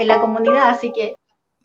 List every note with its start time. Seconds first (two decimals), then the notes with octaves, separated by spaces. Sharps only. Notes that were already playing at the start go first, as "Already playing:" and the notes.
0.09 G#4 F5 G#5 A#5 E6
0.47 C#5 D6